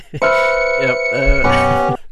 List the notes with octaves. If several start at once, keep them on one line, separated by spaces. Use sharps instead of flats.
B4 C5 E5 B5 F6 C#7
F#2 B2 B3 C#4 G4 B4